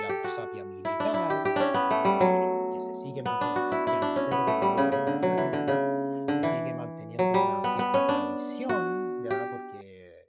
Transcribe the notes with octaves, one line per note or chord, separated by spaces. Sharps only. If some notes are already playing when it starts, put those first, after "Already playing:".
Already playing: A4
G4
F#4
E4
D4
E4
G4
G4
C#4 D4
B3
A3
G3
F#3
B3
D4
F#4
E4
E4
D4
C#4
B3
A3
G3
C#3
C#3
D3
F#3
E3
D3
C#3
D3
E3
F#3
G3
B3
B3
C#4
D4
F#4
G4